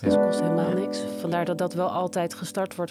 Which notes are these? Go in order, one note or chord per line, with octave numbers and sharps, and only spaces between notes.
G#3 B3 D4 F#4 B4 D5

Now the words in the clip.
Dus dat kost helemaal Ja. niks. Vandaar dat dat wel altijd gestart wordt.